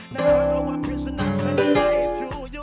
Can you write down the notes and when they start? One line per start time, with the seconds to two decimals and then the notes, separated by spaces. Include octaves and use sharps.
0.18 E3 C4 D4
1.18 G2 C#3 F#3
1.57 D4 G4 B4
1.75 F4 G#4 D5